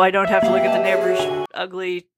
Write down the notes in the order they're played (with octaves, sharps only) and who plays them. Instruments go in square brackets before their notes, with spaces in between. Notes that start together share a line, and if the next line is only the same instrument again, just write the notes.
[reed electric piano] E5
[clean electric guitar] A#3 F5 F#5 [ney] G4
[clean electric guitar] B4 D#5 A5
[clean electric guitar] G#4 [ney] C#5
[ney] F#4
[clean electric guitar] D3 G#5